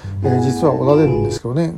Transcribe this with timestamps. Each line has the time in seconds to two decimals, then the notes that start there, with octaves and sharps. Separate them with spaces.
0.04 G2
0.23 B3 E4 G#4 F#5 G#5
0.44 A3
0.62 D#4 A5
0.85 G1 F4 F#4 B4 D7 E7
1.04 G#1 A2 C#3 G#4